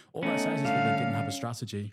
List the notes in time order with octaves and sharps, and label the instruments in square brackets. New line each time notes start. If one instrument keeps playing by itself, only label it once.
[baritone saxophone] A3 [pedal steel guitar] B3 D#4 [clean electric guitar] C#4
[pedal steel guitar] D3 G3 [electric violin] F5